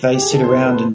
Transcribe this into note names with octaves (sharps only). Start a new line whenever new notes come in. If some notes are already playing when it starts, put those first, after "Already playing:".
G4
G#4
F#1 E2 B2 A4
C5
B4
B2 B4